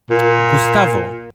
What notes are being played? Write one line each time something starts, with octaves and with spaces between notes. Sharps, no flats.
A#2